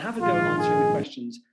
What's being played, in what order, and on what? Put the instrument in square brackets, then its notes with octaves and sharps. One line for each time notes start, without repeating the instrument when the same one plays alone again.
[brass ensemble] A#1 G#2 D#3 G#3 F4
G#4